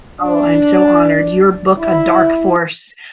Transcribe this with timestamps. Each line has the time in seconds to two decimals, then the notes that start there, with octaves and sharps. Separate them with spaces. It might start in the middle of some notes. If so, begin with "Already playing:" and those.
0.21 D4
1.77 E4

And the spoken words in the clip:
Oh, I'm so honored. Your book, A Dark Force,